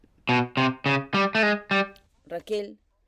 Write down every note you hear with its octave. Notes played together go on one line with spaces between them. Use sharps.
B2
C3
C#3
G3
A3
G#3
G3